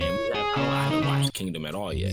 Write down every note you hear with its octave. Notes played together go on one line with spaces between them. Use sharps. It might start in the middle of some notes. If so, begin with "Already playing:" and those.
C#5
G#4
C#3 C#4
D#4
C#3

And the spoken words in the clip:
And we have I don't I haven't watched Kingdom at all yet.